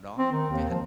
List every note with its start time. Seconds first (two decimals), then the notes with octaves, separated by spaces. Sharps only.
0.18 C4
0.32 D#3
0.50 D#2
0.69 F3